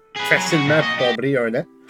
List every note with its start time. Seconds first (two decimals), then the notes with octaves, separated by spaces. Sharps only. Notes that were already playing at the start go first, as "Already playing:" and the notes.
0.17 G#4 B4
0.37 F#3
0.51 F#4
0.67 A#2
0.82 D#5
1.00 G4